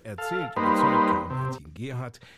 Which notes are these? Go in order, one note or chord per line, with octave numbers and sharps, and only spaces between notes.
A4 F5
G3 A#3 D#4 B4 C5
C3